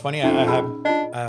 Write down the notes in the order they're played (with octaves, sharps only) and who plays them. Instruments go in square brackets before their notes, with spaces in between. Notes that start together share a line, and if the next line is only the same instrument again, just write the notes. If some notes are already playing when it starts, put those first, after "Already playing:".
[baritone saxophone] F2 [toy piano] C#4 D#4
[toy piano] G#4 B5 E6
[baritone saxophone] D4 [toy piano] F4 D#5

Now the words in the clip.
funny? I, I have I